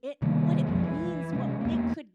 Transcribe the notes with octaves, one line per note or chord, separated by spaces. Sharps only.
C3 D#3 G3 A#3
B1 F2 G#3
E3
C3 G#3 C#4
E2 A#3